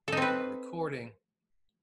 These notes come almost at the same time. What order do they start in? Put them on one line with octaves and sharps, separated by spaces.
A4 D#4 C4 B4